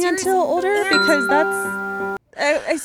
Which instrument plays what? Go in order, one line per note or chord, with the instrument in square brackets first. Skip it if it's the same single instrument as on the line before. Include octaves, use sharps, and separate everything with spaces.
[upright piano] C4
C5
[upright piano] G3 [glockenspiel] F6
[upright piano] G4
G3
G3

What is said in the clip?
Seriously, until older? and- Because that's it's